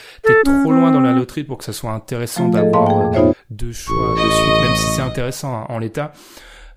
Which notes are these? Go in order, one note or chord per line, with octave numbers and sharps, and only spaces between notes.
A4
C#4
C4
F3 A3 F4
G#4 A4 D#5
G#2 A#3 D#5 F5 A5 C6
G#4 G5
F2 A#2
B3 D#4 F4 C5 C#5 E5
A1 C#6
D#5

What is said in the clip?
T'es trop loin dans la loterie pour que ça soit intéressant d'avoir euh, deux choix de suite, même si c'est intéressant hein, en l'état.